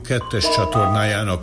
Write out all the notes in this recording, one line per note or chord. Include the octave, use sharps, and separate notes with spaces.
C6
D#4 A#4 D#5 E5 B5
E5 F5 G5 D#6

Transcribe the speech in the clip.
kettes csatornájának